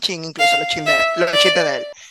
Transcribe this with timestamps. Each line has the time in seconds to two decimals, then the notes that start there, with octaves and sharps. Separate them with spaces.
0.39 F5
0.87 E5
1.33 D5